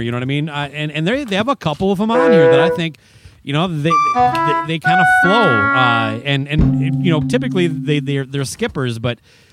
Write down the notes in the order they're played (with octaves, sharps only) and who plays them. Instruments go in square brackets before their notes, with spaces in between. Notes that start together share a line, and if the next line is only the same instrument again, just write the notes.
[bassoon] E3 [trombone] B4
[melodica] D6
B3
E4
[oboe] F#5
C#4
[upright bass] C#3 C4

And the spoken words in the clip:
You know what I mean? Uh, and and they they have a couple of them on here that I think you know they they, they kind of flow uh, and and you know typically they they're, they're skippers but